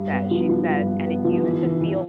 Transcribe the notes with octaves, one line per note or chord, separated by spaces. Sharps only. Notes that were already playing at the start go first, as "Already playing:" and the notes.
Already playing: G2
B3
F3
F3
G2
B3
B3
F3
E3
E3
E3